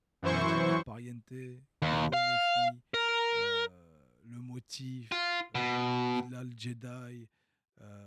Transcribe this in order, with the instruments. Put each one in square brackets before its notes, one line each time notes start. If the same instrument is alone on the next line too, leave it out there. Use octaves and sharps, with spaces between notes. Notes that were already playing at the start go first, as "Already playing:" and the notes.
[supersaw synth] F#2 E3 E4 C5 C#6
[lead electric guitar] D#2
F5
A#4
[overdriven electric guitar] F4
B2